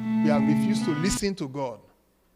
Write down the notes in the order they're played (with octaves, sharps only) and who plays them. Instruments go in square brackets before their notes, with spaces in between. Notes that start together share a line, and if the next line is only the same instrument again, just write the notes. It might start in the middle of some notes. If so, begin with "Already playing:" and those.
Already playing: [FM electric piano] B2 [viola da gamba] A3
[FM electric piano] C#3
[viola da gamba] B3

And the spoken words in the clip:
we have refused to listen to God.